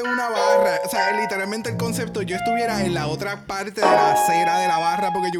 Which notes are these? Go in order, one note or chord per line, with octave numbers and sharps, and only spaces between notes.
B5 F6 F#6 A6 A#6
B4 C#5 D5 F5 A5 B5
F5 G5 A#5 F#6 G6 B6
A#1
F5
C#2
G#3 D#4 F#4 G#5